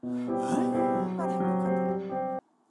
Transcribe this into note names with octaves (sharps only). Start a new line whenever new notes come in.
B2
G3 C4 E4 G4
B2
G3 C4 E4 G4
F#3
C4 G4
F#3
C4 G4
G3
C4 G4